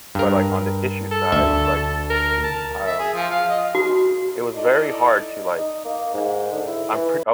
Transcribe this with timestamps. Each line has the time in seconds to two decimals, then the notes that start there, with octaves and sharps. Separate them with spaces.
0.15 G2 A#4
1.11 A4
1.32 D2 E5
2.10 A#4
2.44 A5
2.86 E5
2.99 G#4
3.14 F3
3.31 F5
3.49 D#5
3.75 F#4
4.54 D#4 E4 A4 D5 D#5
5.58 D#4
5.85 A#3
6.14 G#2
6.52 D3
6.67 E4
6.92 E3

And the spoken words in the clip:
but like on the issue side, like um, it was very hard to like. I'm pre- I